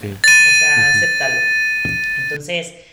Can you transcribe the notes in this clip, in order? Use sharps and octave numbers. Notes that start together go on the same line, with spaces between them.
A6 D#7